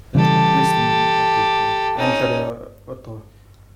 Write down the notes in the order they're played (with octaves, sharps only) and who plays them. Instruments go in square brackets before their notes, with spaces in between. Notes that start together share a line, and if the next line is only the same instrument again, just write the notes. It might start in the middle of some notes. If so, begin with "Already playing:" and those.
[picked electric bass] C#3 E3 G3 [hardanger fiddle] G4 A4
[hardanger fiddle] C#4 D#4